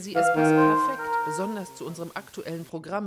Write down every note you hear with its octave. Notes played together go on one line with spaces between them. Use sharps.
E3 F5
D#3
C5
A#4